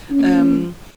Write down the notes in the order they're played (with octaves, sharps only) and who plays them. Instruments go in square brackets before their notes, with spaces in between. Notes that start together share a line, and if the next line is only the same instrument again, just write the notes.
[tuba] C#4